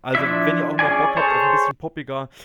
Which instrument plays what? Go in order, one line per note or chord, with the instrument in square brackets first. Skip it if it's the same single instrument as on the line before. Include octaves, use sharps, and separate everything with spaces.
[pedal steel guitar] F3 D4 E4 E5
C#4 G#4 D5 G#5
G#4 A4 C5 C#5